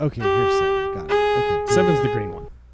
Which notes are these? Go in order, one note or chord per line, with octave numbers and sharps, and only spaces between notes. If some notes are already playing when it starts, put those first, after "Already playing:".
G4
G#4
G#4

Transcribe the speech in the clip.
Okay, here's seven. Got it. Okay, Seven's the green one.